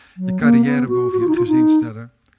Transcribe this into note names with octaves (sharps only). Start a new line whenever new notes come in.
F#3
A#3
B3
F#4
F#4
F4
D#4
F4
D#4